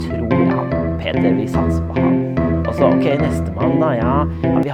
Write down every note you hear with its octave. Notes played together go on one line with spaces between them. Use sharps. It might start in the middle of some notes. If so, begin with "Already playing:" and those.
Already playing: E2
E5
C3 F3 C5
D5
E2 E5
C3 F3
E2 E5
C3 F3
E2 E5
D5
C3 F3
D5
F5
E2 E5
C3 E3
E2
C3 E3